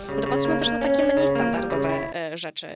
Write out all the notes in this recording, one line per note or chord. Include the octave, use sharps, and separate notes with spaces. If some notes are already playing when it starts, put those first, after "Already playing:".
Already playing: G3
C#3
C#3
A#3
A#3
C#4
C#4
C#3
A#3
G3
C#3
E4